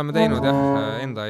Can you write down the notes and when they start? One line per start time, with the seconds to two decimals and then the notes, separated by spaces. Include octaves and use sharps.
0.14 A3
0.25 F2
0.36 C#3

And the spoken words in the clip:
oleme teinud jah, enda